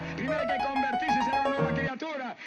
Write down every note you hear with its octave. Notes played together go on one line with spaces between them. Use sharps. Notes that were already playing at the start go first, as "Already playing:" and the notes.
Already playing: E2 C#3 E3
D#5
E5
F#5
G#5
G#5
F#5
G#5
A#5
G#5
C#5
E2 D#3 A#3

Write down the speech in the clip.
Primero hay que convertirse y ser una nueva criatura.